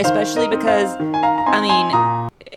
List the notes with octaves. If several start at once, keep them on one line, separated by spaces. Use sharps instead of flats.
D#3 C5 F5
A#4 D#5
C4 D#4
C5 F5
D#3
G#5
F5 A#5
A#5
C4 D#4 G#5 C6
G#5 C6
A#2 A#5 D#6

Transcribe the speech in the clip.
especially because, I mean,